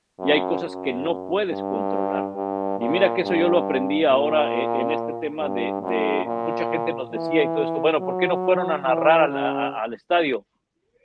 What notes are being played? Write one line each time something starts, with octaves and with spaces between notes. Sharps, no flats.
F#2
F#2
G2
G2
A#2
G2
A#2
G2
F#2
A#2
E3
F#3
E3
C#3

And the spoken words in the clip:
y hay cosas que no puedes controlar. Y mira que eso yo lo aprendí ahora eh, en este tema de, mucha gente nos decía y todo esto, bueno, ¿por qué no fueron a narrar al, al estadio?